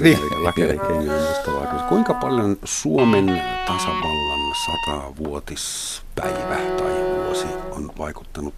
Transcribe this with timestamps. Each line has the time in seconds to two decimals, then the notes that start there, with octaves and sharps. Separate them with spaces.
0.08 C#6
0.75 G3
1.07 C#4
1.46 B4
1.61 B3
2.98 C3
3.28 F#4
3.68 F#3
4.03 A#5
6.22 E3 F#3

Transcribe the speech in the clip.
niin. lakereikengillä mustavalkoisia. Kuinka paljon Suomen tasavallan satavuotispäivä tai vuosi on vaikuttanut